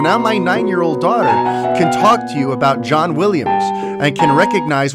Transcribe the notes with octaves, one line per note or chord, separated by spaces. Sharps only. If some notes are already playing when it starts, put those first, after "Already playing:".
Already playing: B2 A#5 C6
B3
F#3
B3
A5
B2 G#5 A#5
F#5 G#5
B3 E5 F#5
F5 G5
A#2 F#5 G#5
B3
A#2
A#2
G3 G5 A5
G3
B3 G#5 A#5